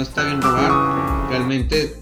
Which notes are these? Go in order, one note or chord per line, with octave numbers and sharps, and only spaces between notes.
F2 E6 F#6
D6 E6
C#3 E3
C#6 D#6
F2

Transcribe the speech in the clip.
está bien robar. Realmente.